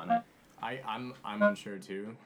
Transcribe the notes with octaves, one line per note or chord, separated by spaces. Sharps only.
A#3
G#3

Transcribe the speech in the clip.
on it. I, I'm I'm unsure too.